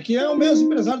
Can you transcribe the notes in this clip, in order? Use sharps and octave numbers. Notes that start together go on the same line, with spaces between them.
F4
C5
D#4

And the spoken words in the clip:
Que é o mesmo empresário